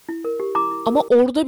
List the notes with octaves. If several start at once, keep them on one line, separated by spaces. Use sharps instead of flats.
E4
A#4
G4
E4 A#5 D6
E4
A#4